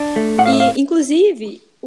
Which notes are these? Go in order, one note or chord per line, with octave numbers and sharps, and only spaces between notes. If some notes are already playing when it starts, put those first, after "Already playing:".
Already playing: D4
A3
A2 F#5
F5
E5
F5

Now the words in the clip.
E, inclusive,